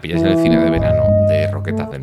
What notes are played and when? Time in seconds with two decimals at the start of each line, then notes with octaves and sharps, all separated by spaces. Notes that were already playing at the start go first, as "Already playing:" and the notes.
0.10 E3
0.47 A#3
0.76 F2 A2 D#5
1.04 G2 G#3
1.66 A3